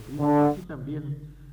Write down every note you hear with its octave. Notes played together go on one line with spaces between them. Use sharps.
D3